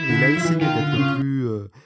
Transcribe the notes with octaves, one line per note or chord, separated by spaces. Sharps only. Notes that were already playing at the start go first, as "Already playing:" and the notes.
Already playing: E4
D3
F3
E3
D#3 F4
D3
C#3